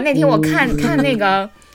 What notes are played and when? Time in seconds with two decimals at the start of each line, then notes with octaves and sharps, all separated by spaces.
0.14 D#3
0.67 D3